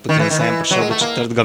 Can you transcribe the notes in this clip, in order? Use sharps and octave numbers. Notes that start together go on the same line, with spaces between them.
D#3
E3
D#3
E3
F#3
G#3
A3
A#3